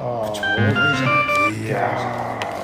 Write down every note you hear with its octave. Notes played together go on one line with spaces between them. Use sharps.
G5
G#2
F5
C3
D5
D5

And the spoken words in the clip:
ちょうどいいじゃないですか。いや